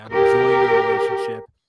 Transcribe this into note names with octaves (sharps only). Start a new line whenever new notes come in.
G4 A#4